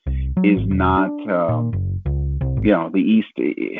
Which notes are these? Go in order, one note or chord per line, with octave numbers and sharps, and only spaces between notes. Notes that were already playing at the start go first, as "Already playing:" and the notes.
C2
F#3
G#1
E1
D4
A#2
F#1
C#2
C2
G#1